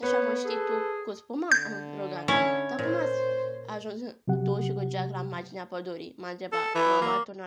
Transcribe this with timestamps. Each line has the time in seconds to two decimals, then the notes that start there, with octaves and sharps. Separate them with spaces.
0.03 B3 B4 C#5
0.45 G#4 A4
1.52 D3 G6
2.28 C#4 E4 C#5
2.79 A#2 C5
4.28 C3 F#3 G4 F#5
6.52 A4
6.75 E3
7.02 A#3